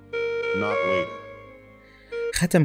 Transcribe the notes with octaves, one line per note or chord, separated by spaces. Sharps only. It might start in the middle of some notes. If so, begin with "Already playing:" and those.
A#4
A#4
C#5
A#4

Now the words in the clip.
not later. ختم